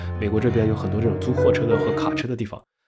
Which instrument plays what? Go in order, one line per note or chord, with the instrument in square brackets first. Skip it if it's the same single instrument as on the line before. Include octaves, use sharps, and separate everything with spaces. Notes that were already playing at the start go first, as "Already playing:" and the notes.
Already playing: [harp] F2
B3
F#1
F#1
F#2
[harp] D3 [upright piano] A#4
[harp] F#1
[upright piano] B4
[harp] F#1
[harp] D2 [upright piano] A#4
[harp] D#4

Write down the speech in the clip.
美国这边有很多这种租货车的和卡车的地方。